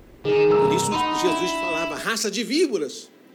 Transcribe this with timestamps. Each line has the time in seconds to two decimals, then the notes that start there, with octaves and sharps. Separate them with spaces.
0.25 D#3 G#4
0.50 C2 G2 A#4 A#5 E6
0.92 D#4 F#5 B5 C6
1.27 D4 E4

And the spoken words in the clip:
Por isso Jesus falava raça de víboras.